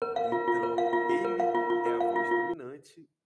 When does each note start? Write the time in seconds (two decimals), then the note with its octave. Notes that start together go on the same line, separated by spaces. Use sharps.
0.02 A#4
0.16 F5
0.32 F4
0.48 F4
0.63 A#4
0.78 F5
0.93 F4
1.09 F4
1.25 A#4
1.40 F5
1.55 F4
1.70 F4
1.86 A#4
2.00 F5
2.16 F4
2.31 F4